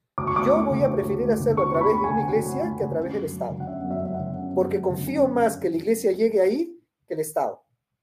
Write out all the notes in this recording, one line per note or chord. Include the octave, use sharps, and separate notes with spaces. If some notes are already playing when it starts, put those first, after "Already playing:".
D2 D6
C#6
D2 D6
A3
D3
D2
D2
A3
D3
D2 C#6
D2 C#6
B5
A3
G#5
D3
D2 F#5
D2
A3
D3
C#4
F#2
F#3
D3
F#5
C#4 E5
F#2
E5
F#3 E5
F#5
D3
C#4
F#2
F#3
D3
C#4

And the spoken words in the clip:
yo voy a preferir hacerlo a través de una iglesia que a través del Estado, porque confío más que la iglesia llegue ahí que el Estado.